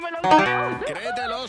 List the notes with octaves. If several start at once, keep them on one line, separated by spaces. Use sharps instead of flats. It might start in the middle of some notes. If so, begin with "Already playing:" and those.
F#3
D#4
G3
B2